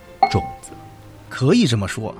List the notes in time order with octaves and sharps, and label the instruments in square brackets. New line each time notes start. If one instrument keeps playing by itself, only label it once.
[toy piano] G5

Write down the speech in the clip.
种子。可以这么说。